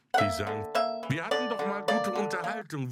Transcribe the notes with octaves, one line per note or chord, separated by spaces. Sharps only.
F#5
A#3 E5
D3
A#3 E5
E3
D3 D5
D3
A#3 D5
D3
A#3